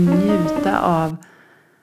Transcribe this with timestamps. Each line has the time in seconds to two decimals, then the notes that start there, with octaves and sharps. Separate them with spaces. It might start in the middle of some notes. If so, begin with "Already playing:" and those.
0.07 C#4
0.12 D4
0.29 D#4
0.45 D#4
0.56 D4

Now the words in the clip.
njuta av